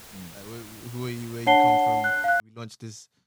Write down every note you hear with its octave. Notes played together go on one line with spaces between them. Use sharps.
D4 C#5 F#5 A5 C7 G7
F#6
F5 F#6